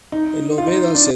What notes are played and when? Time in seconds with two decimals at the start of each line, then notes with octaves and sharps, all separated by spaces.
0.12 D#4
0.58 F4
0.67 D#4
0.95 D4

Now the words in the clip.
En los Vedas se